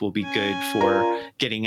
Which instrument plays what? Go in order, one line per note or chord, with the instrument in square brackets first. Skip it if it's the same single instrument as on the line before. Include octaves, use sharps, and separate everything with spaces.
[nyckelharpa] C#4 G#5
[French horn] F4 [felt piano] A#4 D5 [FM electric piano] A#5